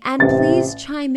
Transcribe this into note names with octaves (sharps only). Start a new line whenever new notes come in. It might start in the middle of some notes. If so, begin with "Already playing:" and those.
A1 C3 A6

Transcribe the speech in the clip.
and please chime